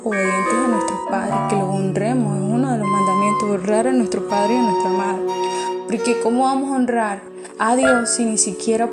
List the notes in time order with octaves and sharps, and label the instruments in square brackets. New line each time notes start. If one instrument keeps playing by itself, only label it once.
[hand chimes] D6 G6 G#6 A#6 C#7 D7
D5 C6 G#6
E4 B4 C5 D#6 A6
A#5 B5
A#3 D4 D5 E5
E5 F5 G5 B5 D6
[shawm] C6
[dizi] A#5
A#5
A#4
[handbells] E5 F6 G#6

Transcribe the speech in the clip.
obedientes a nuestros padres, que lo honremos, es uno de los mandamientos, honrar a nuestro Padre y a nuestra Madre. Porque ¿cómo vamos a honrar a Dios si ni siquiera